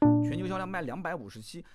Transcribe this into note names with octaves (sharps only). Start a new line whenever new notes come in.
A#2 D4